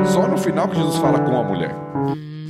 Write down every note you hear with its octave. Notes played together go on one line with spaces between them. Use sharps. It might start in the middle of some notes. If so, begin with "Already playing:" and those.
Already playing: D3 F#3 G3
E3
E3
D3
C#3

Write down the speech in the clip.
Só no final que Jesus fala com a mulher. Hum.